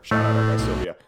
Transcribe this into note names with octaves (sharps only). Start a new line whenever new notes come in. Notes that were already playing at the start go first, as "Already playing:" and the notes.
A2 A3
B1 B2